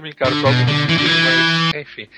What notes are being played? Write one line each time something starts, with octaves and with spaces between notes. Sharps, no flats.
D3
B2
D3
E3
D3
E3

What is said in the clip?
mim, cara, por algum motivo, mas enfim.